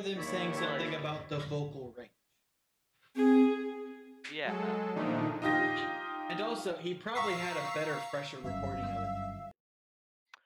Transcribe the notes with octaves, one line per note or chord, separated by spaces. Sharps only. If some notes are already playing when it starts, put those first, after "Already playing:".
D#2 E4 C#5 D5
C4 G#4
F#3 G#3 A4
A#2 D#3 F3 A3 D4 D#4
D#4 F4 G4 A#6
F5 A#5 C#6 E6 B6 C7
G1 F#2 E5 F5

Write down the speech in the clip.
them saying something Like- about the vocal range. Yeah, And also, he probably had a better, fresher recording of it than we did.